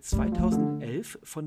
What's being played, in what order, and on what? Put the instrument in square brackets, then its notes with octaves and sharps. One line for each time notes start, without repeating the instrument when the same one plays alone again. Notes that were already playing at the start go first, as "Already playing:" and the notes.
[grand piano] G3 [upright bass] A3
[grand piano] F3
[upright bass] A3
[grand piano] D3